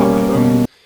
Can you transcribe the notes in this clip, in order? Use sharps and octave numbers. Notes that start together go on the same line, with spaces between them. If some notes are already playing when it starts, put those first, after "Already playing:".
Already playing: B2 G3 A#3 C#4
B2